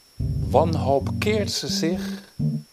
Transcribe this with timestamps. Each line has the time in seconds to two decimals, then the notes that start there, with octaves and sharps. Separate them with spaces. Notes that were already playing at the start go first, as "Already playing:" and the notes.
0.20 G#1 D2 C3
0.50 F#2 A#2
1.01 F#2 A#2
1.69 G3
2.39 D3 D#3 A3 A#3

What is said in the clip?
wanhoop keert ze zich